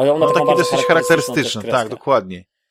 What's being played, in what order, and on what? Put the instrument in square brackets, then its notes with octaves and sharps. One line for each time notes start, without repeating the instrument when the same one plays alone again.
[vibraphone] B4 C6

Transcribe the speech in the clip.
ale on ma no, taką taki dosyć charakterystyczny, tak, dokładnie.